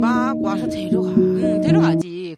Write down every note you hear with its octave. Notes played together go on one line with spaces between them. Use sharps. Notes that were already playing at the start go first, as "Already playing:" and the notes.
Already playing: A#3 D#4
D#4
D#4
D#4
F#3
F#3
D#4
E3